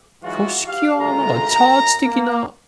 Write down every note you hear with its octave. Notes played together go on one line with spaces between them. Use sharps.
E3 F#3 G#3 D#4 F4 F#4
G4 F5
F#1 D2 G#3 A3 F4 A#5
F#2 A#5
A#3